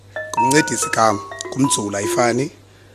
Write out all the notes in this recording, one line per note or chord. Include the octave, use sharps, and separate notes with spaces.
D#5
A#5
C5
A#4
G4
E5
F#4
B5
F4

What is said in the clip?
kumncedisi kama kumdzula ifani